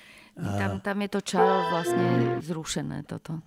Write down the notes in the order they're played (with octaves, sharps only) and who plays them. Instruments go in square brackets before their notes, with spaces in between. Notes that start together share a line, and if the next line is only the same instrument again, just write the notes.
[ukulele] A4 B4 G5 [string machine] E5 G6 A6 [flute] B5
[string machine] B2 A#3 C#4 [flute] F4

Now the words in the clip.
Tam, tam je to čaro vlastne zrušené toto.